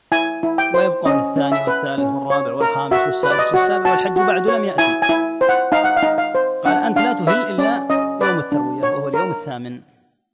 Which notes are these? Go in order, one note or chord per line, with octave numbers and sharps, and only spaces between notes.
E4 G#5
E4
G5
C5
C#4 D#5
C#4
E5
B4
C#4
C#5
A#4
F#4 E5
B4
D5
D#5
F#4
F#4 A5
F#4
C#5
E4 G#5
G#5
E4
C5
F#5
D#4 F5
F#5
F5
D#4
F5
C5
D4 F#5
D4 F5
B4 E5
C#4 D5
C#4 D#5
B4 D5
D4
C#5
A#4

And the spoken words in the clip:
ويبقون الثاني والثالث والرابع والخامس والسادس والسابع والحج بعد لم يأتي. قال أنت لا تهل إلا يوم التروية وهو اليوم الثامن.